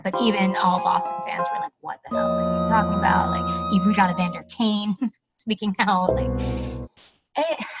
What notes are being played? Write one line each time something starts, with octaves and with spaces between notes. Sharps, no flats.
F3 G3 C6
G#5
E5
C5 F5 G#5 C6
E2 F3 A#3 C#5 D#5 D#6
C2 B2 C5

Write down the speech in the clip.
But even all Boston fans were like, "What the hell are you talking about?" Like, you've got Evander Kane speaking out. Like, eh,